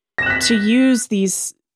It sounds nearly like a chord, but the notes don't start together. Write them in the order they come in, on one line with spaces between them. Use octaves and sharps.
A#6 E7 F#6 B6